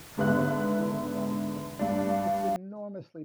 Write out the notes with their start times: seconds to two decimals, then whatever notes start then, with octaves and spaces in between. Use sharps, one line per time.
0.17 G#2 D3 B3 E5 F#6
1.79 G2 D4